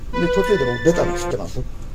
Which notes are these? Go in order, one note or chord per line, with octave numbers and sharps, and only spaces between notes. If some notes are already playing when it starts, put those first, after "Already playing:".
B4
A6
F3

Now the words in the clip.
で途中で僕出たの知ってます？